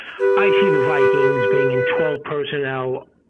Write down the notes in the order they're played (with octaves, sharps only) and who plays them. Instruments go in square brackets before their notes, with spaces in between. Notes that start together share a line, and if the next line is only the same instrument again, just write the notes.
[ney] G4 [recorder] B4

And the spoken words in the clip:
I see the Vikings being in 12 personnel